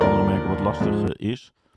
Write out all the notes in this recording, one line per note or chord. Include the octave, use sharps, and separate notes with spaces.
D#2 D3 F3 A#4 D5
G#2 F3 G#3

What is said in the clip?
andere merken wat lastig eh, is.